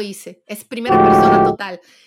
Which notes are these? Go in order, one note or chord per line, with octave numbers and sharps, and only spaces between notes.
D2 A2 F3 G#3 F#4 G4